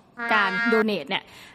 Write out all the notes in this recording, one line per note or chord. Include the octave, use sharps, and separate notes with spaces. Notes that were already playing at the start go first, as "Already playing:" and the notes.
A#3